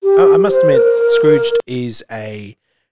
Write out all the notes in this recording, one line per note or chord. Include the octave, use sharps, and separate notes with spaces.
G4
C5
A#4